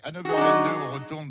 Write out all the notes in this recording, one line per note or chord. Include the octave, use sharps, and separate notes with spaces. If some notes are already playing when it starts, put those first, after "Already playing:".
F#3 D4 D#4 F#4 G#4